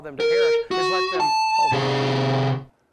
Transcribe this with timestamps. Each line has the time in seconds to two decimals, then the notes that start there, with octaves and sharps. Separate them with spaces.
0.20 A#4
0.71 F#4
1.20 A5
1.72 C3 G#4